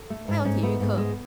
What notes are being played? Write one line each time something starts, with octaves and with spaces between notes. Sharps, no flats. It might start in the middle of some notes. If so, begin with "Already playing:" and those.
Already playing: A4
A3
G#2
G#2 C#4
A3 B3
G#2
G#3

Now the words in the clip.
他有体育课，